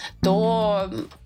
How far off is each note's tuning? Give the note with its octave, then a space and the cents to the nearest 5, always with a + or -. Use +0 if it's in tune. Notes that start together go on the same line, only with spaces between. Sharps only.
F3 +0 B3 +0